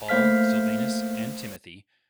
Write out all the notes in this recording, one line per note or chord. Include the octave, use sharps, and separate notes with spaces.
A3 A#3 C5 F5 F6 B6